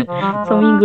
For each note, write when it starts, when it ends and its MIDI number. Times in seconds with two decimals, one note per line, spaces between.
0.08 0.19 53
0.21 0.30 55
0.33 0.44 56
0.45 0.60 53
0.61 0.78 62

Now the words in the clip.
satu minggu. Seminggu